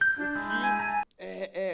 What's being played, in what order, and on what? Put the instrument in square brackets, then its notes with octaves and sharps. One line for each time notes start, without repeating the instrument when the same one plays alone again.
[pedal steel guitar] G6
[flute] D4
[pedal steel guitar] G#3 E4
[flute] G6
G#5
[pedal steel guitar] E5 A5 A#5